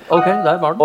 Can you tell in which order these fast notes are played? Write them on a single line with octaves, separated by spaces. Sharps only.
D#6 F#5 D#5